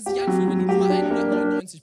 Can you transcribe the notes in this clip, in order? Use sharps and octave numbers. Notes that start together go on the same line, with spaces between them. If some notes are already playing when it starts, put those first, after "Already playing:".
G4
F#3
F#3
G4
D4
A#3
D4